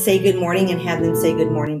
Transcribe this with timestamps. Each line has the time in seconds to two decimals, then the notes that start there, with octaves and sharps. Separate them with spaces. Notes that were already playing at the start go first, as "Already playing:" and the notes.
Already playing: A4 C#5
0.08 B2
0.24 B2
0.38 F#3
0.53 A3 F#4 B4
0.68 B2
0.85 A3
0.99 B2 E4 A4
1.15 A3
1.29 A3
1.44 B2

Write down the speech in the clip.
say good morning and have them say good morning